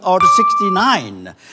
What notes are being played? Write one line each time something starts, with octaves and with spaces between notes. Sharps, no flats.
D6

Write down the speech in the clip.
or 69.